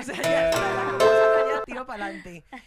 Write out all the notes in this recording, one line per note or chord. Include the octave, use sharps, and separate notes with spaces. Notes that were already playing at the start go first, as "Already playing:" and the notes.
E3
A#2 G3
A4 C5 E5